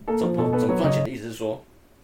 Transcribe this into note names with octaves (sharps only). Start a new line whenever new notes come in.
A#3 A4
F3
B2 A4
B3 A4 B4
F#3 B4 C#5
C#3 C#5 D#5